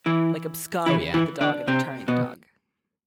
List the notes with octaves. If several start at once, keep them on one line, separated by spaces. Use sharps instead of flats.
E3 E4
E3 E4
E3 E4
D3 D4
C3 C4
B2 B3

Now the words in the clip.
like absconding Oh, yeah. with the dog and returning the dog.